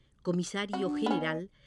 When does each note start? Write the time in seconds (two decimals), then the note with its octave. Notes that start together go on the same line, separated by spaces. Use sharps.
0.73 C4 F#4
0.85 D4
1.06 B3 C#4 D4
1.20 D#5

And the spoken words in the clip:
comisario general